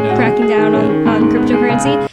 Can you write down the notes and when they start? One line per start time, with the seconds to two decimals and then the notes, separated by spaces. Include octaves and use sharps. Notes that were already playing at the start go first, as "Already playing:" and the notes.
Already playing: G#3 C#4 C#5
0.10 F#4
0.26 G#3
0.42 G#4
0.57 D#3
0.73 C#4
0.89 D#3
1.06 G#2
1.21 G#2
1.37 B3
1.53 G#3
1.69 C#3
1.85 C#3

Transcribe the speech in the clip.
down. cracking down on, on cryptocurrency.